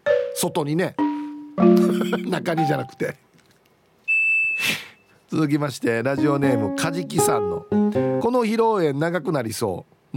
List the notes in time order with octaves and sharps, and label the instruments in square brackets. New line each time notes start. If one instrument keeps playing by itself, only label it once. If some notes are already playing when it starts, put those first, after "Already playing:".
[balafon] B4 C#5 D5
D4
F#3 A3 F4
G5
[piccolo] E7
[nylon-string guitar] D#4
C#4
G#4
G#3
C3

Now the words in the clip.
外にね。中にじゃなくて。続きましてラジオネームカジキさんの「この披露宴長くなりそう。